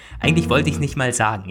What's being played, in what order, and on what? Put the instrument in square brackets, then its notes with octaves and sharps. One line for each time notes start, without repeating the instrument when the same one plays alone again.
[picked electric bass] F2 E3 A#3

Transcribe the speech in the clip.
eigentlich wollte ich nicht mal sagen.